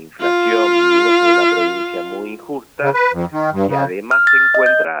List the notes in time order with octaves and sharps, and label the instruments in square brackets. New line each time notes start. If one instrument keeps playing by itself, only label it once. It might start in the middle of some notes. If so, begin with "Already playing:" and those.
[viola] F4 F5
[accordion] C#3
B4
F2
D#3
G2
C#3
[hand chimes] F6
A6
D#5
G6